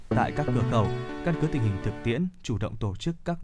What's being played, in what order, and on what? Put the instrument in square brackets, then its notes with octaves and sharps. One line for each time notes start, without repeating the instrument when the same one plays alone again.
[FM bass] A2 [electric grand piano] D3
[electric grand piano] F#4
[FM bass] B2
[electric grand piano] A3
F#4
D4
D3
D4
D4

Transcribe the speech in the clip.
tại các cửa khẩu, căn cứ tình hình thực tiễn, chủ động tổ chức các